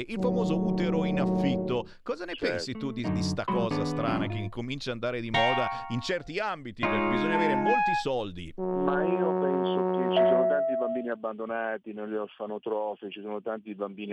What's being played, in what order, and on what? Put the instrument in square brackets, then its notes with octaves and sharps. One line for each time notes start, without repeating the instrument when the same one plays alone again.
[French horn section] D#2 A2 F#3
[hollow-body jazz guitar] A3
F#2 A2 D3 F#3 D#4
B1 F#3 G#3 F#4 B5 C6
D#3 B3 D4 G#4 C#5
F2 C3 G3 C#4 D4 F4
G#2 F4
[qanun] F5 G5 A#5 C#6
[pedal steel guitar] G#3 D#4 F4 [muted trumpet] C#5
[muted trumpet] A5
G#5
[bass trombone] F#3
[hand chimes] E5